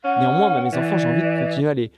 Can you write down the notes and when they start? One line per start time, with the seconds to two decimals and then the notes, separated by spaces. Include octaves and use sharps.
0.04 C#4 F#5
0.73 E3 D5